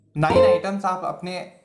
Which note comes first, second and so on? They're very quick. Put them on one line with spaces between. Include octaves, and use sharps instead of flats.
A#4 A4 C5